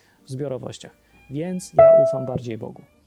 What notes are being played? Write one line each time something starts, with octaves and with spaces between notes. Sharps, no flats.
E5